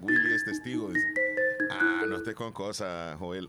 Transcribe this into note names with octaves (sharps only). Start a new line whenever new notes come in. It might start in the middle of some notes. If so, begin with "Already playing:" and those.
D#4 A6
G#6
D#4 A6
D#4
D#4
D#4 A#6
C5 B6
C5 A6
D#4 G#6
E4 F#6
A4